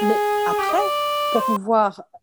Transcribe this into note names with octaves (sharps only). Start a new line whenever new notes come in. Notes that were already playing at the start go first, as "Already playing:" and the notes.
Already playing: G#4
G#4
G4
D#5
D5
C5